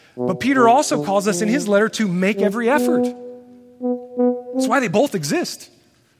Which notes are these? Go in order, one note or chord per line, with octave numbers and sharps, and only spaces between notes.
B2
C3
D3
F3
G3
B3
B3
B3
C4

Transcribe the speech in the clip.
But Peter also calls us in his letter to make every effort. That's why they both exist.